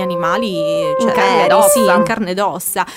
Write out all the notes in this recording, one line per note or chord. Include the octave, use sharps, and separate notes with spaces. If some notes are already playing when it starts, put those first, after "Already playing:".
Already playing: C5
D5
C5
B4
D5
C5